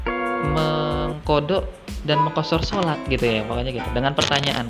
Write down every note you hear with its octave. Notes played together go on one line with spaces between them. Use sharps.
B3 F4 A#4 C#5 F5
D4 E4 G#4 B4
A#2 E3 D4 E4
C4 E4 C#5
F3 G3 G4 A#4
A3 B3 D4 D#4 B4 G5
E3 G3 A3 A#3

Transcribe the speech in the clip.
mengkodok dan mengkosor sholat gitu ya pokoknya gitu dengan pertanyaan.